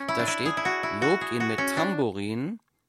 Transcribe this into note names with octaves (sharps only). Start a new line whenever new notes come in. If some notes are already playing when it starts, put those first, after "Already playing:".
Already playing: C#4
E4
D4
E4
G#4
E4
F#4
E4
F#4
G#4
F#4
C#4
D4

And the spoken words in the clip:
Da steht, lobt ihn mit Tambourin